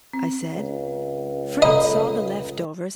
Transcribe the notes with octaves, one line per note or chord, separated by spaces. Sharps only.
C4
C#2
A4 D#5 A#5 B5